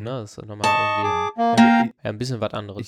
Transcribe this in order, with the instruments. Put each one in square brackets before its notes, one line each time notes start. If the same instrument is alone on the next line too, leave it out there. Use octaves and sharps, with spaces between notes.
[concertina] D#5 C#6 [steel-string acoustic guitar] A5
[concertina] G#4 D6
A#3
[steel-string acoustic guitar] A#3 [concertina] F5 G5 A#5